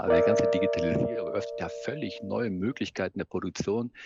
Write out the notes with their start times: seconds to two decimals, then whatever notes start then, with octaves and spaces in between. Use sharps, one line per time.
0.08 A#4 D5 E5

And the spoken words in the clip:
Also die ganze Digitalisierung öffnet ja völlig neue Möglichkeiten der Produktion,